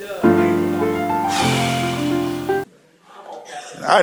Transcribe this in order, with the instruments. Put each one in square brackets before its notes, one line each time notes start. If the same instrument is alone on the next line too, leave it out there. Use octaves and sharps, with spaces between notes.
[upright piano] G2 F3 A3 F4
F4
A4
F5
A5
G5
F2 C3 A3 G5
F5
F5
F4
D4
F4
G4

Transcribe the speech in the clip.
does. I